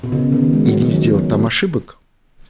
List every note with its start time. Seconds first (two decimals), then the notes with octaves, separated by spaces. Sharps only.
0.03 B2
0.12 C#3
0.32 D#3
0.53 G#3
0.66 F#3
0.79 D#3
0.91 F#3